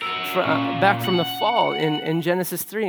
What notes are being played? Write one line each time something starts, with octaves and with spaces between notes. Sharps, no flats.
F#4 A#4 E6
A#2 C#4
F#5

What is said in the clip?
for, uh, back from the fall in, in Genesis 3.